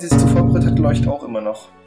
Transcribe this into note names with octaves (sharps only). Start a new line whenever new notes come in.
F1 B1 A#2 C#3